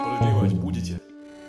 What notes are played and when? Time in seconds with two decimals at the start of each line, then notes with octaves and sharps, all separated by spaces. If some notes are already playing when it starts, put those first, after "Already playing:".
Already playing: C#4
0.21 A#2
0.32 G#2
0.41 G2
0.52 F2